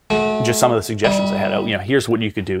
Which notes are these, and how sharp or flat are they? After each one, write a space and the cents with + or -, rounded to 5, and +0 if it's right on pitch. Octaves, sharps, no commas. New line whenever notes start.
A3 -35 F#4 +0
G3 +0 D#4 +40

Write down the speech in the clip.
just some of the suggestions they had. Oh, you know, here's what you could do.